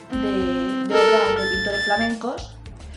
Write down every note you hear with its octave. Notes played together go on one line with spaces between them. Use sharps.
C4
A4 A#4
A6
A6